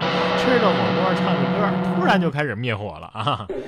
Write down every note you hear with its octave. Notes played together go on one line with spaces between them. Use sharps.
F3 F#3 B4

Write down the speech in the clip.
吃着火锅，唱着歌，突然就开始灭火了啊！